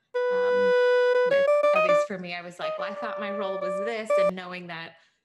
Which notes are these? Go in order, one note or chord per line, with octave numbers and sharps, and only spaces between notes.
B4
B4
C#5
D5
D5
D#5
D5
D#5
D5
D5
D5
D5